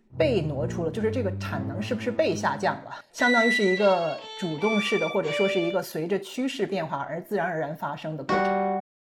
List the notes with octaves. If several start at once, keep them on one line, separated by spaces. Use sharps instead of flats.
F1
A#1
G2
A2
G#2
B6
C#5
A4
D6
D5
G3 F#4